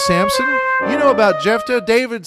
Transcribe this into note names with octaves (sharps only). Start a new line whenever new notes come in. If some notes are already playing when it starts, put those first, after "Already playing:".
Already playing: C#5
C5
F#2 D#3 F#3 A3 D5
D#5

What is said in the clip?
Samson. You know about Jephthah, David,